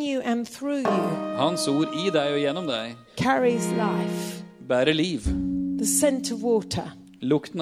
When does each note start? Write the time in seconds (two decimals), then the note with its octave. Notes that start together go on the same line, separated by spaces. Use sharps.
0.85 G3 A3 D#4 F4 D#5
3.40 F3 G#3 A#4
5.26 F#3 C#4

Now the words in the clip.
you and through you Hans ord i deg og gjennom deg carries life. bærer liv. The scent of water, Lukten